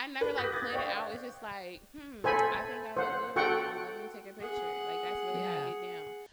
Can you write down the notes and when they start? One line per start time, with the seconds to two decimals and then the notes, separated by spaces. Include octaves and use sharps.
0.21 B4
0.37 D6 D#6 F#6 G6 A#6 B6
0.52 G#6 A6
0.73 C5 D5 F5 G5 C#6
2.24 A4 C5 G#5 B5
2.97 C5 F#5
3.36 F#4 A4 F#5 G5 C#6
4.40 G#4 F#5